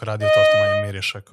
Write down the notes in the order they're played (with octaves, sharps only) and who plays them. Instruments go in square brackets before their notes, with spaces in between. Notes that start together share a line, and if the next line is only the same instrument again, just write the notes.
[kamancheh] D#5